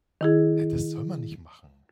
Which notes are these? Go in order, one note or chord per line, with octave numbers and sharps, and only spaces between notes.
D#3 E4 G#4